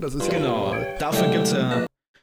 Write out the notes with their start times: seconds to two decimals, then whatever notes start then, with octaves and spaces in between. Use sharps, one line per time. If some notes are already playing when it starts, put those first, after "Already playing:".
0.20 G2 F4
0.73 C#5 G5
1.12 C2 D3 F#3 G#3 A3 G5
1.71 A#1 A#3 B4 D#5 A5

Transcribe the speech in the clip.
das ist ja genau, dafür gibt es ja,